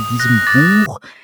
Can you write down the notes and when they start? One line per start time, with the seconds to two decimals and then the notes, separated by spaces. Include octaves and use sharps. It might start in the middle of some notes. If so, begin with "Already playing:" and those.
Already playing: D#6
0.20 F#6 A#6
0.47 D6 A6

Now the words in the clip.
diesem Buch,